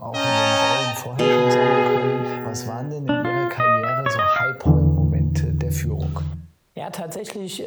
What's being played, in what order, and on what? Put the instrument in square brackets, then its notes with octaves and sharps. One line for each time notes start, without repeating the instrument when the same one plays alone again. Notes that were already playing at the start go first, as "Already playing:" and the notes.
[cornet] C#4 [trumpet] D#5 [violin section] G5 A5 A#5
[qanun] B2 [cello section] G#4
[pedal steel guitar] D4
F4
D#5
E5
C#5
D#5
F5
[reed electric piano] E2 D3 E3